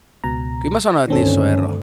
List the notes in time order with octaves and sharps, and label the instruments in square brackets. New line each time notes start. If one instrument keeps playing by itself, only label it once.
[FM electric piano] C#2 B2 A#5
[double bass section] D2 G2 [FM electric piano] D#3 C4 A4 [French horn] C#4